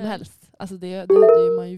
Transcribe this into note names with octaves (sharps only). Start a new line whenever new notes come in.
G4
A4
E5
A#4